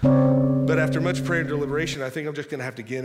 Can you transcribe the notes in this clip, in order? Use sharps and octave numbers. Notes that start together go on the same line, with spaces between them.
C#3 C4 C#5 D5